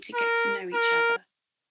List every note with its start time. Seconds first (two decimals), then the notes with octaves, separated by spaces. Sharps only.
0.15 A#4
0.74 A#4